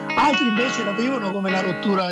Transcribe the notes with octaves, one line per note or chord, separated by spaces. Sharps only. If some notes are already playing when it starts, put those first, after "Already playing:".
Already playing: D#3 G#3 C#4
D#4
F#4
D#3 G#3 C#4
D#3 G#3 C#4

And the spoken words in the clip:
Altri invece la vivono come una rottura